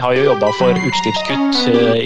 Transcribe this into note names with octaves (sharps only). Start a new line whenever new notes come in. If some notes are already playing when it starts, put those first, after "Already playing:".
G4
B5
F#3
C7
A#5
D#5
C#4
B3
G4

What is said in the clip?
har jo jobba for utslippskutt eh,